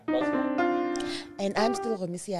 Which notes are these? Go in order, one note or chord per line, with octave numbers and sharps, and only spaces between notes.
D#4
D4
C4
F4
G4
G4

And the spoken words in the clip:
buzz more than a bee. And I'm still Romisi